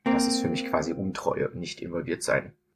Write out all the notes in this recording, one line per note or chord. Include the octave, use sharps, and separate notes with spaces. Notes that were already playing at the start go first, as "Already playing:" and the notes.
A#3 C4